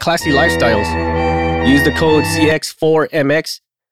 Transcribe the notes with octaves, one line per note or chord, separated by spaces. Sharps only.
E2 E3 A#5
A5
G5
A#5
G2 E3 A5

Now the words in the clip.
classy lifestyles. Use the code CX4MX,